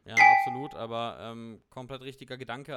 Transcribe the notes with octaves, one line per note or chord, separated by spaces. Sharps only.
G5 G#5 B6 C7